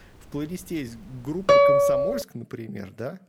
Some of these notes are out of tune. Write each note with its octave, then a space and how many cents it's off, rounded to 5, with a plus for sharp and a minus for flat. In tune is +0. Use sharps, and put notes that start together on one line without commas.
C#5 +40